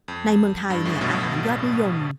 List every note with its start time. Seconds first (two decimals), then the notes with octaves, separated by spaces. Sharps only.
0.08 F2
0.70 G2
0.85 A1 A2
1.01 B1 B2
1.12 B2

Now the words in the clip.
ในเมืองไทยเนี่ยอาหารยอดนิยม